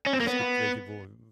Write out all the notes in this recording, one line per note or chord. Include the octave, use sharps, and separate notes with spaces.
C#4
C4
A#3
B3